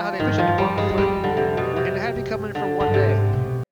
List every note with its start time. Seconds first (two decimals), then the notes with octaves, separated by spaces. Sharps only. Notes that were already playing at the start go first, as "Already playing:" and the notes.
Already playing: F3
0.19 G#2 D#3
0.27 G2
0.35 F2 F3
0.44 G2
0.58 G2 G3
0.78 G#3
0.90 G2
0.98 F2 G3
1.24 D3
1.37 C3
1.57 B2
1.76 C3
2.15 G2
2.23 G#2
2.30 G2
2.55 D3
2.80 F2 D3
2.87 G2
2.94 G#2 C3
3.33 B2